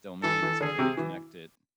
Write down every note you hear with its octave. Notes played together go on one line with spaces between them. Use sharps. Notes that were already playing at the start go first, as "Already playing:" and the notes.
E3 A4
E3
D3 G#4
C3
E3